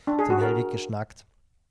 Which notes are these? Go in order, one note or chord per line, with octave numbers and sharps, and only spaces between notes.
D4
G#4
F#4
A#4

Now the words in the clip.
dem Hellwig geschnackt